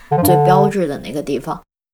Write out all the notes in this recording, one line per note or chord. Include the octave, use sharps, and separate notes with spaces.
D3
F3
G2
D3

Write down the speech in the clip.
最标志的那个地方，